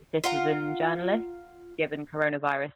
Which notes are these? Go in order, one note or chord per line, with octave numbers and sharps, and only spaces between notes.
F4 F#5 A#5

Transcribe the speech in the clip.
citizen journalists. Given coronavirus,